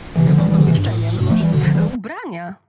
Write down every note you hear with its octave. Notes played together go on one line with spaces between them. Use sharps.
C3 E3
D3 F3
E3 G3
E3 G3
D3 F3
C3 E3
G2
A2
G2 B2
F3 A3
E3 G3
B2 D3
D3 F3
E3 G3